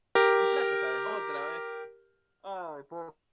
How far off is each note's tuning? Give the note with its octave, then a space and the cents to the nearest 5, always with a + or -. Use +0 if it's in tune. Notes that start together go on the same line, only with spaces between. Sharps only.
G4 +0 A#4 +0